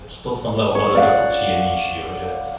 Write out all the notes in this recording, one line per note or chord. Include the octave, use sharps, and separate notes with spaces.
C#5
D5 F5 F#5